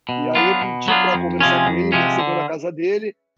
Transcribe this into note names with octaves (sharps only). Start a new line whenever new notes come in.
B2
F#3 B3 D4 F4
B2
F#3 B3 D4 F4
F2
C3 F3 G#3 C#4
F2
C3 F3 G#3 C#4
D3